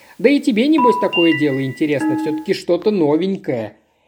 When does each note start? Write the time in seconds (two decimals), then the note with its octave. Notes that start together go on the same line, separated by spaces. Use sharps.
0.78 B5
1.13 F7
1.32 B6
2.01 D#4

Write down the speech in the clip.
Да и тебе, небось, такое дело интересно, все-таки что-то новенькое.